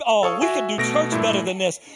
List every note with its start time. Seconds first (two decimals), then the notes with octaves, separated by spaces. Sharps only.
0.23 A4 C#5 F5 C#6 D#6
0.41 F#4 E5 G#5
0.78 B2 A3 A#6 D7
1.12 G2 A#2 A3 E4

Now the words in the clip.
Oh, we can do church better than this.